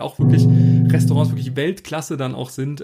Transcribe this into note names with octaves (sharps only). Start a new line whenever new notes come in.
A#2 C#3 E3 B3